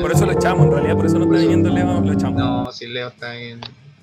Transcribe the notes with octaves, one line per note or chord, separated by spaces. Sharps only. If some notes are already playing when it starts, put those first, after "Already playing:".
Already playing: F3
D#2 A4
A#4
F3 A4
D#2 A#4
A#4
G2 A4
E3
E3
G2
A1
G2
A1
A1